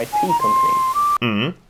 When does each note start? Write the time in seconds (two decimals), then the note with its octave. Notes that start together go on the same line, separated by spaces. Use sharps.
0.13 G#5
0.28 A#5
0.41 C6
0.95 D6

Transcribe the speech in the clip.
IT companies. Mm.